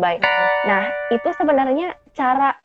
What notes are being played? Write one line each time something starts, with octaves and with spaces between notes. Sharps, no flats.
D5 F#5 A#5 B5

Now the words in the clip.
By. Hmm. Nah, itu sebenarnya cara